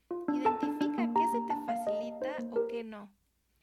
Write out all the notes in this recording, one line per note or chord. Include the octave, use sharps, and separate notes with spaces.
F4
D4
A4 A5
D4
D4
A#3
G4 A#5
A#3
D4 A5
A#3 F5
G4 D#5
A#3
D#4 C5
A#3
G4 A#4